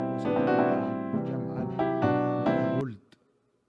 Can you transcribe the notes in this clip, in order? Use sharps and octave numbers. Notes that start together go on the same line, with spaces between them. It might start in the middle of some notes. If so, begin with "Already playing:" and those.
Already playing: B2 G3 C4 E4
A2 E3 G3 B3 D4
C4 E4
D4 F#4
C4 E4
A2 G3
C3 E3 G3
C3 F#3
E4 G4
B2 F#3 D4 F#4
C3 E3 G3 C4 E4